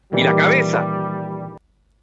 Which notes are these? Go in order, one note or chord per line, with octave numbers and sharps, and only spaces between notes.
A#2 D#3 E3 G3